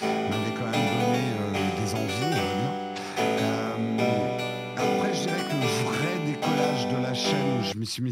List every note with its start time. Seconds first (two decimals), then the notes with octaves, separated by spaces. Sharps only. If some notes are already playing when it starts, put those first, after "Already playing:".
Already playing: A1 A2 G3 F#4
0.32 D4
0.73 D2 C#3 G3 D4
0.86 D4
1.00 B3
1.14 C#4
1.54 G2 D3 F#3
1.95 C#4
2.09 D4
2.21 F#4
2.32 G4
2.35 G2 F#3 F#4
3.17 A1 A2 F#3 B3
3.37 C#4
3.98 B1 B2 G3
4.39 D4
4.79 A1 A2 G3 B3
5.28 G4
5.38 F#4
5.50 E4
5.61 D2 D3 G3 D4
5.93 E4
6.02 D4
6.42 B1 B2 G3 C#4
6.57 B3
6.63 A3
7.24 G2 E3 G3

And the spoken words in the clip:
m'avait quand même donné euh, des envies, on va dire. Euh, après, je dirais que le vrai décollage de la chaîne où je me suis mis